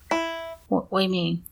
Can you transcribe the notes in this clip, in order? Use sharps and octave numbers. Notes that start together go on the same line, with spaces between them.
E4